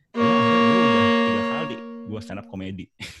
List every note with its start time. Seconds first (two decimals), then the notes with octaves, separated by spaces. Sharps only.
0.16 A#3 C#5